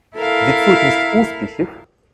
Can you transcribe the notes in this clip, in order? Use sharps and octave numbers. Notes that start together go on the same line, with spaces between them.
E4 A4 A#4 F5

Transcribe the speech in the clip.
відсутність успіхів,